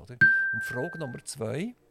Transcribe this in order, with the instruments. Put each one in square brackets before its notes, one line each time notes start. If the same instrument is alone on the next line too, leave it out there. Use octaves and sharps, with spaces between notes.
[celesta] G6